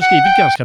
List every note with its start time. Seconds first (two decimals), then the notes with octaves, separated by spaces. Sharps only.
0.02 F#5
0.25 G5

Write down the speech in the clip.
skrivit ganska